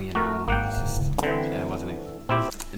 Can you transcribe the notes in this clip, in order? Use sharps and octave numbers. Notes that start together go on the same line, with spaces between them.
A3 F#4 A#4
G#1 A#3 F#5 G5
D3 E3 C4
A#2 C4 E4 G4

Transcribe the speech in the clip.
you know, it's just I wasn't. I